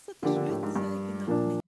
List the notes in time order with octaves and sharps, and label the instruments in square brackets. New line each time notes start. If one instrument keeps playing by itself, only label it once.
[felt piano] D3 [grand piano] F3 A#3 D4 G4
[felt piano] D3
A2
G#2
G2
[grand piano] A#2 F3 A#3 D4